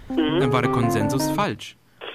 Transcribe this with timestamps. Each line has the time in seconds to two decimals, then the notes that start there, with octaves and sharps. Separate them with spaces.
0.10 C4
0.29 D3
0.41 G#4
0.46 D3
0.64 C4 G4
0.83 D3 F4
1.00 C4 D4
1.19 D3 D#4